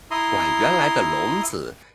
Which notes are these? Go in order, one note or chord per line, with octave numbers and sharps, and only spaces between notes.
E4 A#5 C6 D#6